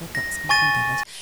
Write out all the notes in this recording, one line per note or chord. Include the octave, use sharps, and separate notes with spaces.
A#6
G#5 C#6 A6 D#7